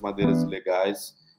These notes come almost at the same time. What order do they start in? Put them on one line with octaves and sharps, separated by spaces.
E3 B3 D4